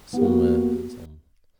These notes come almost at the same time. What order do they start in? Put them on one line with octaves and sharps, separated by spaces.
B3 G4 A#3 F#4